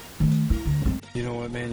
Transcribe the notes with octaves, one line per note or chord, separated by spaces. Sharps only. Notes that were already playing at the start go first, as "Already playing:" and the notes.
D#3 A3
E4
D2
G#3 C4